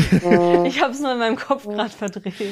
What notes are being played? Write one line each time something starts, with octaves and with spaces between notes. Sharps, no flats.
F3
G#3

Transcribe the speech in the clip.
ich habe es nur in meinem Kopf gerade verdreht.